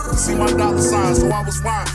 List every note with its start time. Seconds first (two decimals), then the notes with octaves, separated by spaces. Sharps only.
0.06 F#1
0.26 F2 F3 B3
0.44 F#1
0.64 F2 F3 B3
0.84 F#1
1.03 F3 B3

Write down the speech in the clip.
see my dollar signs, so I was fine.